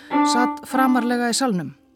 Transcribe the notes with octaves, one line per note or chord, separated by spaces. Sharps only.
D4
D4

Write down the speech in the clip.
satt framarlega í salnum.